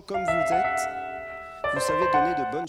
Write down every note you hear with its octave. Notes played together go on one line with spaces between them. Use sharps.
F5
E5
F5
F#5
E5
D5
C5
C5
C5
F#5